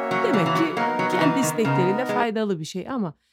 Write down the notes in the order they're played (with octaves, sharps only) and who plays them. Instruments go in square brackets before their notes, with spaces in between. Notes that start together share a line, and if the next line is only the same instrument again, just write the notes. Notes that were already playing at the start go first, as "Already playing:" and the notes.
Already playing: [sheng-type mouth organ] A#3 C#4 F#4 C#5 E5
[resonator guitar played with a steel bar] F#3
E3
E3
F#3
[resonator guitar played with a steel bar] F#3 A#3 [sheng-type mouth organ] B3 D#4 A#4
[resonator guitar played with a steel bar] F#3
F#3
E3
D#3
[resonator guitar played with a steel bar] C#3 [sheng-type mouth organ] B3 D#4 A#4
[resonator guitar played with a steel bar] G#3